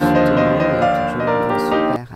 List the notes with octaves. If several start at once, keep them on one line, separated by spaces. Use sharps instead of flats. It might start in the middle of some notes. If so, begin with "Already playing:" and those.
Already playing: D#2 D3 F3
C5 D#5
C5 D#5
C5 D#5
D5 F5
D#5
A#4 D5
G4 A#4
D#4 G4